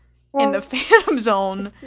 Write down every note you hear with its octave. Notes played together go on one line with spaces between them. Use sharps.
C#4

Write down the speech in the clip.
in the Phantom Zone.